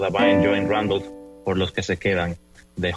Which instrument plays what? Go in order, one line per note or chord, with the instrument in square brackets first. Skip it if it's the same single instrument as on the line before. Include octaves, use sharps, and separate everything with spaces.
[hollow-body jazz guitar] B3 D4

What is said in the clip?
Davine Join Randolph por Los que se quedan, The